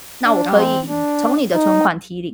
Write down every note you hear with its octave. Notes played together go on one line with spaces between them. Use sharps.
D4
C4
D4
D#4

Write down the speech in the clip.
那我可以从你的存款提领。